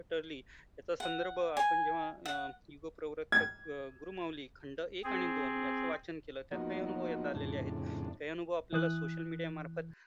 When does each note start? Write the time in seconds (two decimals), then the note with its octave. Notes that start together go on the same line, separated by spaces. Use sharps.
1.00 F#5
1.57 G#5
2.25 F#5
3.32 G#6
5.04 C4 G#4
6.51 F3 A#3 B3 D#4 F#4
7.34 F2 A2 C#3 D4
8.73 E3 D#6 F#6